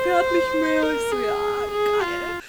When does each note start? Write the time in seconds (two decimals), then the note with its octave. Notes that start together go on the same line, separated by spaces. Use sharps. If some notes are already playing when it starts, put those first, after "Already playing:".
Already playing: C5
0.82 A#4
1.12 G#4
1.72 G#4
2.02 F4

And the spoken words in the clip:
fährt nicht mehr. Ich so, ja, geil.